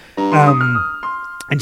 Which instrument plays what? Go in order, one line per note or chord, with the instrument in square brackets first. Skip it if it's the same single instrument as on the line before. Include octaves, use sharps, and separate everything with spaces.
[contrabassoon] G2 [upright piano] A#5
[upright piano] C6
D#6
F6
D#6
C6